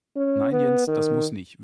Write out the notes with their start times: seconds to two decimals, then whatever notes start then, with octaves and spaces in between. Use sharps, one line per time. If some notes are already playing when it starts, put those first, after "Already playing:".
0.17 C#4
0.52 B3
0.88 D#3